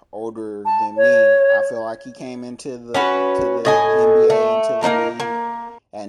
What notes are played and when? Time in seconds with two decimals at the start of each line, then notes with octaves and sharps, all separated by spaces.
0.66 A5
0.97 C#5
2.94 C#4 F#4 B4
3.65 A2 D#5 G#5
4.30 A3
4.83 A#3 C4 D#4 A#4
5.20 A#3